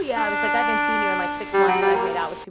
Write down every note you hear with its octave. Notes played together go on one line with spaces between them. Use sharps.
D4
G3
F#3
G3
A#3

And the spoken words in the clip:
yeah, I was like, I haven't seen you in like six months and I've made out with two